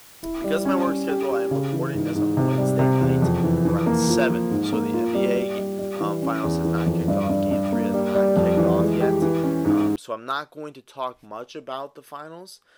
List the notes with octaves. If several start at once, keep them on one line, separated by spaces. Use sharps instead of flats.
E4
G3
C#4
C#4
G4
G4
C#3
E3
G#2
G#2
C3
G3
C3
E2
F2
E3
E3
A#3
F3
F3
G#2
A#3
F4
G3
G3
G3
G3
E3
C#4
E2
E3
F2
G2
G2
G2
A#3
G3
G3
F2
E3
G#3
G4
E3
C#4
G#2